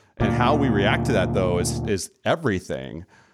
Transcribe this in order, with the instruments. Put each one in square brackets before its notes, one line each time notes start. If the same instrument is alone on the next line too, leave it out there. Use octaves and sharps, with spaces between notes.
[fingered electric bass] D2 A#2